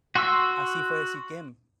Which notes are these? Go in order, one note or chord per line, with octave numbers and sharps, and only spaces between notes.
F#4 C6 C#6 E6